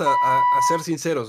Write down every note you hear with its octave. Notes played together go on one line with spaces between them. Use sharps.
B5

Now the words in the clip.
a, a- a ser sinceros,